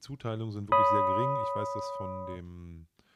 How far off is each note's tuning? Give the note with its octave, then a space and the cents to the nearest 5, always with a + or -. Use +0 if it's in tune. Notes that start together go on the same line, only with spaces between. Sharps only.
C#5 +10 B5 +0 D#6 +0